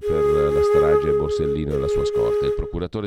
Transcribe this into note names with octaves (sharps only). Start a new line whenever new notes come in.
G#4
A#4
G#4
G#4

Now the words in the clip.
per la strage Borsellino e la sua scorta. Il procuratore